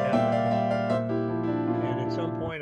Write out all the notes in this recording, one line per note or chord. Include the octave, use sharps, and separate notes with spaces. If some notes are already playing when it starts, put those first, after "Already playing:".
Already playing: A#2 G3 C5 D5 E5 F5
A#2 E5 G5
D5 F5
F5
G3 E5 G5
D5 F5
A#2 C5 E5
E4 G4
F3 E4
E4
D4
A#2 F4
E4
D4
E4
F3 E4 G4